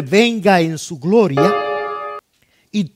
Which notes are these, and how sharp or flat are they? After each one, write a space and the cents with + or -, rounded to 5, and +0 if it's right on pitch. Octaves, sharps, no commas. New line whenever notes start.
G#4 +0 D5 -10 F5 +0